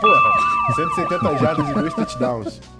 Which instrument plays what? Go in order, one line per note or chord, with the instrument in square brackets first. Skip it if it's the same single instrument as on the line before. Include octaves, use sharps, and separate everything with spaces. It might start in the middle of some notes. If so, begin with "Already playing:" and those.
[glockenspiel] D6 E7